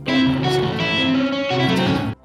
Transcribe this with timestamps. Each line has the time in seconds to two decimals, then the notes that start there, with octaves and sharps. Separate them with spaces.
0.08 C4 E4
0.26 C#3
0.44 E3 F#4
0.62 A3
0.80 E3 E4
0.97 C4
1.14 C#4
1.32 C#4
1.50 C3 F#4
1.60 E4
1.68 F#3 A3
1.78 C4
1.86 A2 C#4